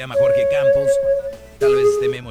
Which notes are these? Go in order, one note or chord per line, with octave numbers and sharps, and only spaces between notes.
C#5
G#4
G#4